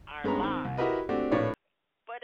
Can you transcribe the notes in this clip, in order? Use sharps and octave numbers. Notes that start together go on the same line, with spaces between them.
G2 G#3 B3 C#4 A#5
D#3 C4
C2
E4 F#4 G4 A#4 B4 D#5
A3 C4 D4 F#4 G4
A#1 A2 B4 C#5 D5